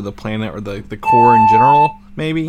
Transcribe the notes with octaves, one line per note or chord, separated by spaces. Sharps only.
A5